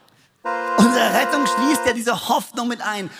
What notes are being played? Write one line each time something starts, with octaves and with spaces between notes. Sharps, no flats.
A#3 F4 B4 C5 A#5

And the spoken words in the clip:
Unsere Rettung schließt ja diese Hoffnung mit ein.